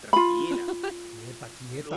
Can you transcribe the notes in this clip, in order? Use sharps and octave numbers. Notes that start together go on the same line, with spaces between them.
F4 B5